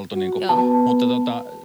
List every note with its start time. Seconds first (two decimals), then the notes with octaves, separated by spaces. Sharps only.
0.14 F#4
0.49 B3 A5